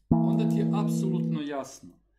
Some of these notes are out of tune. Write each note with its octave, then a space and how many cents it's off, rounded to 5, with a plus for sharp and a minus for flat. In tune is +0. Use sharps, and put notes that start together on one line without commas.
E3 +0 A#3 -30